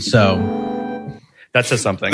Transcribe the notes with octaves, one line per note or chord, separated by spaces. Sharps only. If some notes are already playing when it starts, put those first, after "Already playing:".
G2 C#3 A3 B3 G5